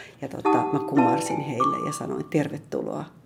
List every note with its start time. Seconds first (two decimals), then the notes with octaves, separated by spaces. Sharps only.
0.45 D#4 G4 F#5 A5 D#6
0.97 E4 F#4 B4 D5 F5 A5
1.26 G5 G#5
1.60 C#6 D6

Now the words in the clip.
Ja tota, mä kumarsin heille ja sanoin tervetuloa